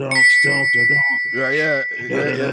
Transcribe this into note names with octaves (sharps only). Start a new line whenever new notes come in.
B6 C#7